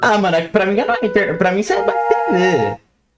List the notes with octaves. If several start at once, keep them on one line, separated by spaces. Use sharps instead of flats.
B4
A#4 F5 G#5 A#5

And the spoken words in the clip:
Ah, mano, é que pra mim não é inter... Pra mim isso é mais TV.